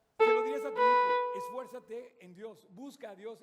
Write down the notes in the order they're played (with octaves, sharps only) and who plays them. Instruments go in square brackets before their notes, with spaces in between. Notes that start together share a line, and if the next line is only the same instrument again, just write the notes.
[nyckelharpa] A4
B4